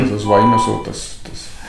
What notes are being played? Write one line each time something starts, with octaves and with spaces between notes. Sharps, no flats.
G5 B5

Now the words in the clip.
Also es war immer so, dass